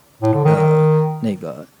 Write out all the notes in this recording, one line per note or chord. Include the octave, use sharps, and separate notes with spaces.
A2
D3
D#3
D#3